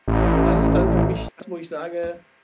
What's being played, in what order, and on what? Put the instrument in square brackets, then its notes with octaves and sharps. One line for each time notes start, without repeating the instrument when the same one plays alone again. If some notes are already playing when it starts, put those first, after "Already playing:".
[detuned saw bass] A1